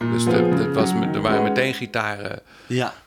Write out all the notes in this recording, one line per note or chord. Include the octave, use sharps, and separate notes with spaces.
A#2
F3 B3 F4 G#4
C#3
F#3 C#4 F#4
D#3
G#3 C#4 F#4 B4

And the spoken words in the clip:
Dus de, dat was, er waren meteen gitaren Ja.